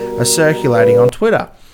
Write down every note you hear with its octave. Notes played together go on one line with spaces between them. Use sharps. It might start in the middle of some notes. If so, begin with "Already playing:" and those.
Already playing: B2 G3 A#4
C#3 G3 B4